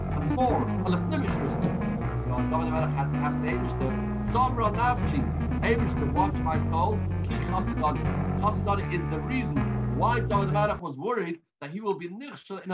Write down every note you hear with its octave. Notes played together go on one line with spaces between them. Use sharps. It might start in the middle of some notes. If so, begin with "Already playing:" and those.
Already playing: F#1 F2
D3
D#3
D4
B3
G#1 G#2 D4
B3
G#3
F#3
F3
F1 D#2 D3
F#3
G#3
B1 A#2
B3
D2 D3
B3
B1 B2
F#3
G#3
A#1 G#2
F#3
F3
D#3
F#3
F1 D#2 D3 G#3
A#3
B3
A#3
F1 D#2 D3 B3
B3
D4
B3
F#1 F#2 D3 A#3
F#3
F3
B1 A#2 D#3
D#3
F3
G#3
A#3
B3
F3
D#3
F#1 F#2 D3 F3
D2 D3
B1 B2 G#3
D2 D3 A#3
D3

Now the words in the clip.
and more. So David had to ask the Abishter, Shamra Nafshi, Abishter, watch my soul, Ki Chasidani. Chasidani is the reason why David Melech was worried that he will be nichshel in